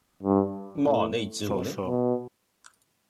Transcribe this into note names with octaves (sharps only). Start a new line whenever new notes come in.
G2
A2
B2
B2